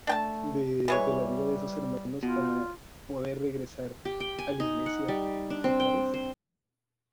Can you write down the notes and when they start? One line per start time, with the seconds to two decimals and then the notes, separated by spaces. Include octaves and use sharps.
0.07 A3 D4 G5 A5
0.88 E3 G3 G#3 C#5
2.23 B2 F4
4.05 G4
4.20 G5
4.39 G#5
4.60 D#4
4.86 F#5
5.08 G3
5.50 D4
5.64 C4
5.80 G5
6.14 C5